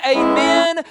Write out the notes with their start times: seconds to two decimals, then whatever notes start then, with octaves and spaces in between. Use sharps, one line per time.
0.14 G#3 B3 E4
0.29 B3
0.35 A3 C#4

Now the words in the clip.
amen,